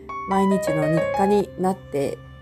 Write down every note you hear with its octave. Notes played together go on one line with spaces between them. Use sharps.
C#6
B5
D#5
C#5
D#5
C#5
G#5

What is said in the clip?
毎日の日課になって